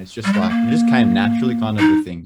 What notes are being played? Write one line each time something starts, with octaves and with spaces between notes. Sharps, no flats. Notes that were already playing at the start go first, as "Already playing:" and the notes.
G3
G#3
A3
A#3
D#4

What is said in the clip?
It's just like it just came naturally, kind of a thing.